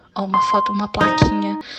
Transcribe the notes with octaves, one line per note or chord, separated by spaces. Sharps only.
C6
D#4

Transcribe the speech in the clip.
uma foto, uma plaquinha